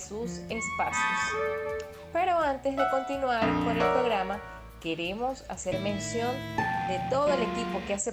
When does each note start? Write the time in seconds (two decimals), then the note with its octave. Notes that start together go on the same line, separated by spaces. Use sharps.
0.20 F3
0.52 C#6
0.92 A5 B5 C#6 D#6 G6 A6
1.30 A4 D5
2.77 E5 F#5
3.42 A#1 F2
3.80 A#4 C#5 D5 E5 F#5
5.72 A2 D#3 E4
6.58 F2 B2 G5 A5
7.27 F#3 G#3 A#3 F4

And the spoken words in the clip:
sus espacios. Pero antes de continuar con el programa, queremos hacer mención de todo el equipo que hace